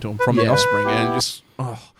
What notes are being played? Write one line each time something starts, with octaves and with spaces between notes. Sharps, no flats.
B4
C#5
B4
B3 E4 G4